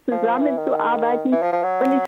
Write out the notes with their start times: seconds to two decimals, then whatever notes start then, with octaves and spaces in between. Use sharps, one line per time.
0.12 F3
0.41 E3
0.57 D#3
0.72 D#3
1.32 E3
1.42 F3
1.52 F3
1.63 F#3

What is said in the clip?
zusammenzuarbeiten und ich